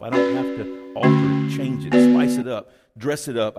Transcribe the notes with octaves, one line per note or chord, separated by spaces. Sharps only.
C#4 F#4 B4 D5
D3 A3 C#4 F#4
B3 F#4 B4 D5